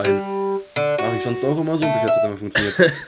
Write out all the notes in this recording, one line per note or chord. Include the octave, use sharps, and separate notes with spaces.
G3
D3
F#4
A3
E5